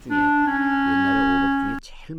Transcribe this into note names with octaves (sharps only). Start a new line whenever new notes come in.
D4
C#4